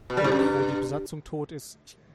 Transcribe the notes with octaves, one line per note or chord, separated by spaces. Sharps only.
B2
G3
G#2
F#2
G2